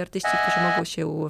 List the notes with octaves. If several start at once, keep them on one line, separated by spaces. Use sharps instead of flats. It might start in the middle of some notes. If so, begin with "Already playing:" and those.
D#5 E5 F#5 G#5